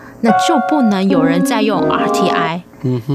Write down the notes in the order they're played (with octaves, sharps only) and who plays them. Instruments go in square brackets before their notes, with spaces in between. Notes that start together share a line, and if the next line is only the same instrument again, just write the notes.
[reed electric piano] C#5 F#5 [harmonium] F5
[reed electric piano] C4 C#4 [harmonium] C#5
[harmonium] D2 D#3 D#4
G#3 A#3 G4